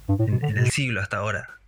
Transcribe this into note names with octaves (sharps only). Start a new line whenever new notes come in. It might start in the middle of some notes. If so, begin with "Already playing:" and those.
G2
A2
B2
D3
B2